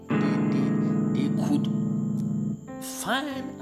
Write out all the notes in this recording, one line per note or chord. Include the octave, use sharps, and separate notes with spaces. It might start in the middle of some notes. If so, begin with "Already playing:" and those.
A#2 D3 E3 G3 G#3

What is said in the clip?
they, they they could find